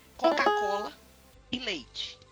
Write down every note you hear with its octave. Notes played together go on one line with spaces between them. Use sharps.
E4
D4
C#5
G#4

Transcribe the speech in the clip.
Coca-Cola e leite.